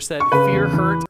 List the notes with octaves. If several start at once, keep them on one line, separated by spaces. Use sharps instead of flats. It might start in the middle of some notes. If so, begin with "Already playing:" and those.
C#6
C#3 B4 B5
E2
E3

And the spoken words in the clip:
said, fear, hurt,